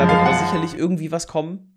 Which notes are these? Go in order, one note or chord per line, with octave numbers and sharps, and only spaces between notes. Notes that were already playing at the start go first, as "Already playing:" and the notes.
Already playing: F#2 F3 G#3
F5
F#5